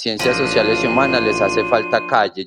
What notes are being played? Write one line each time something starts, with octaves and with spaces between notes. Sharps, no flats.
A1 F3 F#3 A#3 D4 C5 D#7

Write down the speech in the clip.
ciencias sociales y humanas les hace falta calle,